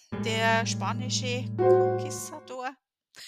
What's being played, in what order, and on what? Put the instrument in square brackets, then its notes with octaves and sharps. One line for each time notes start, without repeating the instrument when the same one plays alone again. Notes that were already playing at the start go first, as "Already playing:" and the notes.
[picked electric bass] A2 G3 G#3
[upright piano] F#4 C5